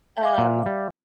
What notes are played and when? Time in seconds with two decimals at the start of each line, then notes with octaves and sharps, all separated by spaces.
0.21 E5 F5 D6
0.38 A#2
0.66 G3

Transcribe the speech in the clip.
um,